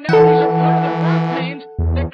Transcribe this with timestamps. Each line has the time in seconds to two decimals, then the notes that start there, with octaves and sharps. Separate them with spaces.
0.09 E3 A4 F#5
1.79 E2